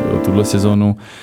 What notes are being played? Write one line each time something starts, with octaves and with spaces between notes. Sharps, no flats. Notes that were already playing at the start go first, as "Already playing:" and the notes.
Already playing: A3 A#3 C4 D4
E4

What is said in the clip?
tuhle sezonu.